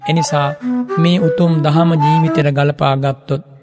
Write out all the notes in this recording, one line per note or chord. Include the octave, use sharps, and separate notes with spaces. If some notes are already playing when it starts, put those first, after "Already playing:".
G#5
A5
D5
B3
G4
B4
E4
E4
A5
E4